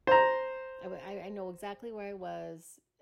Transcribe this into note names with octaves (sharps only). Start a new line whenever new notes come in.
C5 A#5